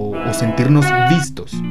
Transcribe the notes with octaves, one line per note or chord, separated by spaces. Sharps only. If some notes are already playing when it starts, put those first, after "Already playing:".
G#2 E3
F#4